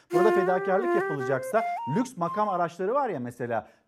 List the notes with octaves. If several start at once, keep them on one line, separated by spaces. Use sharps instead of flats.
F4
G4
F4
G4
G4
C5
F5
A#5
C6